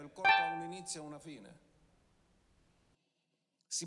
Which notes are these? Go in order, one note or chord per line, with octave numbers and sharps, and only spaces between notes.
G5 A5